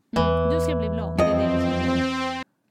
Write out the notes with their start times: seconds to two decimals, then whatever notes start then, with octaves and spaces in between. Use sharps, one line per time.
0.16 E2 E3
1.18 F2 C4 D#5